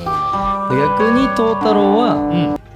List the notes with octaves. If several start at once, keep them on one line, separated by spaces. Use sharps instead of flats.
G4
G3
B4
C#5
D3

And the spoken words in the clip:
で逆にト太郎はうん。